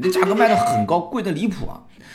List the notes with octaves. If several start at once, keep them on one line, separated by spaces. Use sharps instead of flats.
F#4
F#4
G4
G#4
F5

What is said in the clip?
那价格卖的很高，贵的离谱啊！